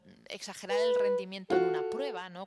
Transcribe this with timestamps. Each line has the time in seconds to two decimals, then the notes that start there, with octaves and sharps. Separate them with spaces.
0.71 B4
1.50 F4 F#4 A4